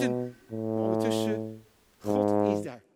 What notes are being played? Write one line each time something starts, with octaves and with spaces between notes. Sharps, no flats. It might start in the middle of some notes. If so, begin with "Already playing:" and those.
Already playing: B2
A2
G#2